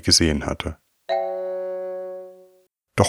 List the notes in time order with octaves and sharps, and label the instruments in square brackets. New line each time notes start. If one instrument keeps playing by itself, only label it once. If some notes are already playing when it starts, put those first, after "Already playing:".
[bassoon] F#3 [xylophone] E5 F#5 G5